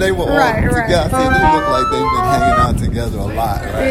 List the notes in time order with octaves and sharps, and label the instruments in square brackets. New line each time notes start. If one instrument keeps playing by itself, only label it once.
[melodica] C4
G5
D#4
D5
E6
A4
C6
F#4
F5
F5
D#5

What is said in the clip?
They were all Right, right. together. They looked like they've been hanging out together a lot, right?